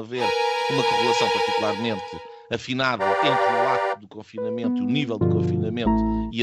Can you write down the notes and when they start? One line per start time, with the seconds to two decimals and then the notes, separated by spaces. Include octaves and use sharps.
0.20 A#4 B4 G#5
2.99 G4 B4 D5 F5 G5 A#5
4.38 B4
4.64 B3
5.21 G2 B2 D3 F3 F4
5.85 A1 A2 A3 E4 A#5